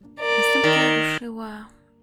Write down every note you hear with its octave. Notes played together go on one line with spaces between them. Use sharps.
A#4 D5
D#3